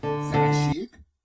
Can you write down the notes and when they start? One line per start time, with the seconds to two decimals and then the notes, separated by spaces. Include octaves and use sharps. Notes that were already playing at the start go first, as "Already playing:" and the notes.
0.03 D3
0.34 D3